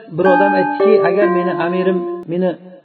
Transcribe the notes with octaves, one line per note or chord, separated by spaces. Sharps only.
D4 G#5 G6
G4 D5
F4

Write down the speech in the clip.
bir odam aytdiki agar meni amirim meni